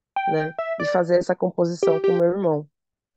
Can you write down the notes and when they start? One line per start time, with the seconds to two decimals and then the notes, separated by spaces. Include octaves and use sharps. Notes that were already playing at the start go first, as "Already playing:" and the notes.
0.16 G5
0.58 E5
0.80 D5
1.83 G4
2.04 G4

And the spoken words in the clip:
né? E fazer essa composição com meu irmão.